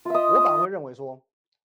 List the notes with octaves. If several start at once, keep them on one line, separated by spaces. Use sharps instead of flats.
F4 D#5 E5